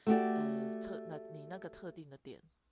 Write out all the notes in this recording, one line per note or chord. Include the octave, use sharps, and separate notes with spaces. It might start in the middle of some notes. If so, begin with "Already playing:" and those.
A3 F#4 G4 D5